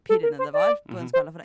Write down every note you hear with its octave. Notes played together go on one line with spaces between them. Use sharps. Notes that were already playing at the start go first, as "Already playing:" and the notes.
A4
A#4
C5
D5
C5